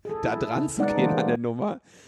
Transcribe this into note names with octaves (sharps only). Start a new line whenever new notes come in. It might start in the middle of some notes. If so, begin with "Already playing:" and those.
G#4 A4
E4
C#3
G#3 B3 D4 D#4 D5 F#5
E3 G3 A3 A#3 C5